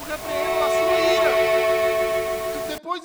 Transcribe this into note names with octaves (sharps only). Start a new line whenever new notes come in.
A3 F#4